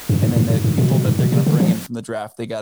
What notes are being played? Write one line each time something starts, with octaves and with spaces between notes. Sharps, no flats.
G2
G#2
G#2
G#2
G#2
B2
B2
G#2
B2
C3
D3
F3